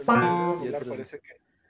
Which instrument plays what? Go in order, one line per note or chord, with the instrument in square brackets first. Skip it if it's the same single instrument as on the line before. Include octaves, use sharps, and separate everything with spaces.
[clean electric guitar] A#3
B2
F3